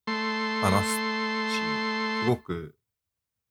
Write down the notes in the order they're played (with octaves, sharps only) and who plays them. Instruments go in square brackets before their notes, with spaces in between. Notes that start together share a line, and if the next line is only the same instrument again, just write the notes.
[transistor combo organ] A3 C6